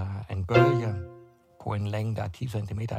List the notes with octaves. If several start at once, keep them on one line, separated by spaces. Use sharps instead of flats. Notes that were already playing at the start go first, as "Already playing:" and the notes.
B2 F4 C5 F5